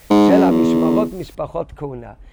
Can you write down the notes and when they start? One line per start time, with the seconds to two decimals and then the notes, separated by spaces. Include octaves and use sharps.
0.10 G#2
0.30 F#2
0.50 E2